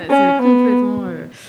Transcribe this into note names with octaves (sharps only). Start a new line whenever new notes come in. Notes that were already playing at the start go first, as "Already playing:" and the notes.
C#4
B3